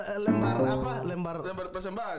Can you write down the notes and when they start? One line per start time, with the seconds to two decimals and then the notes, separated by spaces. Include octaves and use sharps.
0.27 A2 A3
0.43 A#2 A#3
0.58 C3 C4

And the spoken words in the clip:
lembar apa lembar Lembar persembahan.